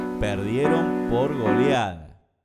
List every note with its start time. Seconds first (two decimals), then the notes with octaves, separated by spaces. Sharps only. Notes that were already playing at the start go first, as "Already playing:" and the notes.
Already playing: F#3 B3 D4
0.64 F#3 B3 D4
1.46 F#3 B3 D4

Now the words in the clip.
Perdieron por goleada.